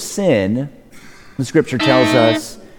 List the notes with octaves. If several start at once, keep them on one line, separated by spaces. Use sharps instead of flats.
D#4 E5 A5